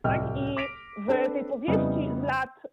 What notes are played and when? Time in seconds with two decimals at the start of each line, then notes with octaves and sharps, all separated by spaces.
0.04 D1 C2 D#5 G5 F6
0.57 D6 A#6 B6 D7 F7
1.08 C4 D4 A4 B4
1.67 F2 C#3 G3 B3 D#4 E4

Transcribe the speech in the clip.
Tak? I w tej powieści z lat